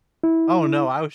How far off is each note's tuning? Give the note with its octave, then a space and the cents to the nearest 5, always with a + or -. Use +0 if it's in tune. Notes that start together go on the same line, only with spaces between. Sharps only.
E4 -15